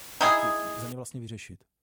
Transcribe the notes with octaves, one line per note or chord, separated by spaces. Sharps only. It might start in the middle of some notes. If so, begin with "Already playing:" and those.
D#4 E4 G#4